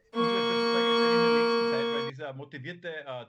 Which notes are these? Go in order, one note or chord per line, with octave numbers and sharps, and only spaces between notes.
A#3 C#6